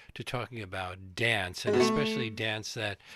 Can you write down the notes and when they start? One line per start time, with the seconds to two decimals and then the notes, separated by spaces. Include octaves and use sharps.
1.67 G#3
1.73 B2
1.80 A3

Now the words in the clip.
to talking about dance, and especially dance that